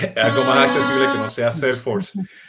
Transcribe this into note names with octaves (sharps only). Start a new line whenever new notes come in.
C#4
B3
C#4
C#4